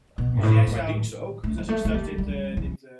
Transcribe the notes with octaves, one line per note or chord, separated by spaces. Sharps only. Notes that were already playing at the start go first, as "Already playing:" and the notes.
B2
G2
A2
A2
A3
G3
A3
A3
G3
G3
E3